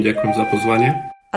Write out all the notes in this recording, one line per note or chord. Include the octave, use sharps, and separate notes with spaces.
D#5
G5
G5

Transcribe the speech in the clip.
ďakujem za pozvanie a